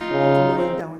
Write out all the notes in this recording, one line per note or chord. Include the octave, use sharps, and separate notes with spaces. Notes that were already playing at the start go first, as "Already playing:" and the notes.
Already playing: D#4 F4
C#3
C4